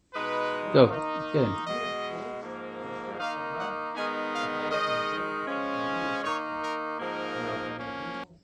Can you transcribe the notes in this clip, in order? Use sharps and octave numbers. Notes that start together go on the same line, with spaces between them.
B2 G#3 D#4 B4
D#3 A#3 D#4
B2 G#3 B3 D#5
G#2 F3 A#3
D#3 A#3 D#4 F5
F#5
D#3 G#3 B3 D#4 G#5
F5
D#3 G#3 D#4 D#5
F3 G#3 C#4
D#3 A#3 D#4 C#5
A#4
G#2 F3 A#3 D#4 A#4
F3 A#3 C#4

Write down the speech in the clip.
טוב, כן. מאיפה יוסף למד את הרעיון הזה שצריך למול את מצרים? מאברהם אבינו?